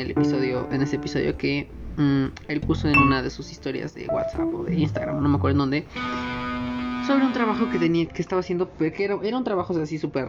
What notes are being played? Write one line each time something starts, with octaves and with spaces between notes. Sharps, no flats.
D3
F1
F1 C3 C#6 E7
E5
E4
F4
F3
G#2
D#5
F2
F#2
B2 B3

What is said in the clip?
el episodio, en ese episodio que mm, él puso en una de sus historias de WhatsApp o de Instagram, no me acuerdo en dónde, sobre un trabajo que tenía, que estaba haciendo, que era, era un trabajo así súper